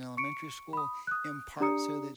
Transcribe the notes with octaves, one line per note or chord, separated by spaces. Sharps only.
C#6 C#7 D7
B5 D#6
D#6 F#6
D4 G4 D5 A#5 D#6 C#7